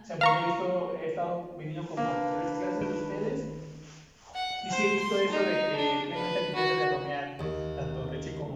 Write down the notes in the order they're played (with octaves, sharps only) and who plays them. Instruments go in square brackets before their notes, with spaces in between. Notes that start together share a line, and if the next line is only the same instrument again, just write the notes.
[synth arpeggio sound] F5 A#5 C#6
[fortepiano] A#3 [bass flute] D4 [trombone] B4
[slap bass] D#3
[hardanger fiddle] F#5
C5
C6
D#4
D4
B4
F#4
[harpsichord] D#2